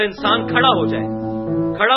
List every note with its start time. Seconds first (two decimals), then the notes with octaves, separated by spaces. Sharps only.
0.18 C#4
0.25 A2 B3
0.49 E3
0.73 A2
0.98 A2
1.22 A2
1.47 E3